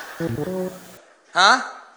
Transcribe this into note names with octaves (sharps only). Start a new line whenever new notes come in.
E3
A#2
D3
F#3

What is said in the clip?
Huh?